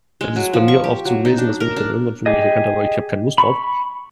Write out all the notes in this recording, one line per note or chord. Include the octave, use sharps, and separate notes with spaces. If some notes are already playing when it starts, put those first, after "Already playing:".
G#3
F#3
F3
C#6
G4
F#3
D#4
D4
A#4
D4
G4 G#4 D#5
B5 C#6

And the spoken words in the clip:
Also es ist bei mir oft so gewesen, dass wenn ich dann irgendwann für mich erkannt habe, ich habe keine Lust drauf,